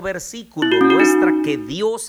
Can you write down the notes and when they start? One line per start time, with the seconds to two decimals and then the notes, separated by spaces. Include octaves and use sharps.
0.62 E4
0.72 F#4
0.81 C#4
0.90 F#4
1.00 D#4